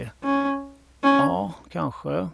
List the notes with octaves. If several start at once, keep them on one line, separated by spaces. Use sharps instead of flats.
C#4
C#4